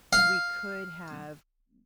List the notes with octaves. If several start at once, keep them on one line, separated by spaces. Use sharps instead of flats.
F5